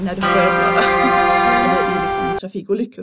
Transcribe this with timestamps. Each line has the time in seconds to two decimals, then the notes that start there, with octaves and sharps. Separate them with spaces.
0.23 F3 G3 F4 G4 F5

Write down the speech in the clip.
när du har börjat blöda. Mm. Alltså i liksom trafikolyckor